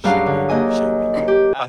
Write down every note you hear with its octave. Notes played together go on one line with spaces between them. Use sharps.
G2 F#3 C#4 D4 G#4 F5
D3
D#2 D#5 G#5 D#6
G4